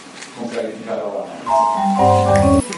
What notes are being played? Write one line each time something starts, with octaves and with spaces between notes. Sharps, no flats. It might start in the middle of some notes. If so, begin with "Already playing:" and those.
E5 G#5 A#5 C6
G3
G2 C4 C5 D5 F#5 C6
E2 G2 D#3 G3 D5 D6
C4 C#4 C#5